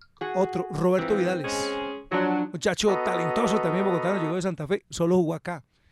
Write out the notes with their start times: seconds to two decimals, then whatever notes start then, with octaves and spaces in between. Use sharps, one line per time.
0.21 F#4 G#4
0.98 G#2 E3 F3 C4
1.44 G#3 C#4 G#4
2.12 F3 F#3 D4 F#4
2.87 B3 F#4 A4 B4 D#5 A#5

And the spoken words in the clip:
otro, Roberto Vidales. Muchacho talentoso también bogotano, llegó de Santa Fe, solo jugó acá.